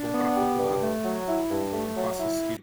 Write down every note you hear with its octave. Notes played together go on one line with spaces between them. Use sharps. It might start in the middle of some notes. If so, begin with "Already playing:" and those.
Already playing: D4
B3
G4
G2
A3
F#3
E4
G2
A3
F#3
E4